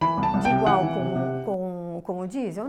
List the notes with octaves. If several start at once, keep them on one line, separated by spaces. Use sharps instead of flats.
E3 B5
C2
A5
C2
G5
C3
E3 F#5
E3
C3
C3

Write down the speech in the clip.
de igual com, com, com o diesel?